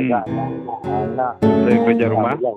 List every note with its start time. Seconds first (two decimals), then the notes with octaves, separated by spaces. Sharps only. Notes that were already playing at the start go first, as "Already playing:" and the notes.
0.26 E2 C3 E3
0.84 F#2 C#3 F#3
1.42 F#2 C#3 F#3 A3 A4
1.70 A#3 A#4
2.00 A2 E3 G3